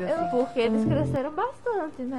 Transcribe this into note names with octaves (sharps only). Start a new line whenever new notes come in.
F5
A3
F1